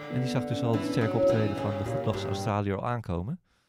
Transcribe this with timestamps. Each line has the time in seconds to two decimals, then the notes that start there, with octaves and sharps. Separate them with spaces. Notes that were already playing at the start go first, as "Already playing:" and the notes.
Already playing: D3
0.10 B3
0.52 C#4
0.73 E3 D4
1.01 F#3
1.15 E4
1.29 E3
1.58 C#3
1.86 A#2 G4
2.13 G2 G4